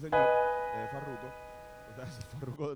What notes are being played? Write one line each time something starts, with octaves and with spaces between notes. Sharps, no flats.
B4 D#5 G#5